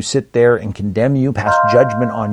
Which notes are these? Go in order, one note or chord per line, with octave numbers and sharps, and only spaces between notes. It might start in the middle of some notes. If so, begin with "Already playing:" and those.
D#5 F5 A#5 C6 F6 G6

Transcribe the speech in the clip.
sit there and condemn you, pass judgment on